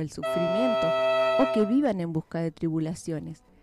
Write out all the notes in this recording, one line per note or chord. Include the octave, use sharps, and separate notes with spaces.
C3 E5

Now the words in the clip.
el sufrimiento, o que vivan en busca de tribulaciones,